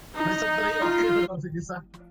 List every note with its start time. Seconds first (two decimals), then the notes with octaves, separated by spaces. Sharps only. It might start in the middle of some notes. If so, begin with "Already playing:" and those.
0.15 D#4
0.81 F4